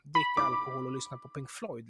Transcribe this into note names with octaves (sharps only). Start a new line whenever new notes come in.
B5
D6